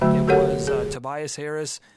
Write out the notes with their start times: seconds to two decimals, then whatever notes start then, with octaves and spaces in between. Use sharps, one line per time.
0.01 D3 F#3 A3 F#4
0.28 F#4 G4 A4 A#4 C#5 F#5
0.67 G#4